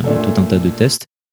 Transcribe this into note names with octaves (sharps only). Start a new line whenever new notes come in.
A#2 A3 D4 A4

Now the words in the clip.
tout un tas de tests.